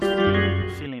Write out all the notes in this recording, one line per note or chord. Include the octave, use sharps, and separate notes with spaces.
G3 F4 G4
F4 G4
F#2
F#4 G#4